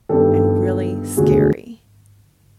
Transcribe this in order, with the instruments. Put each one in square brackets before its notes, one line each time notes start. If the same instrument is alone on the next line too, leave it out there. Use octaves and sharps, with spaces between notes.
[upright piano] G1 G2 D#3 G4 A4
E1 D2 D3 F#4 G#4